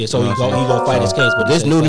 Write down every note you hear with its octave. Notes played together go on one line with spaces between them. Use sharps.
C5
G3 B3 C5 D5
F#3 A#3 C5
E5
F6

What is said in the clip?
Yeah, so you know he go- he go fight his case, but this new to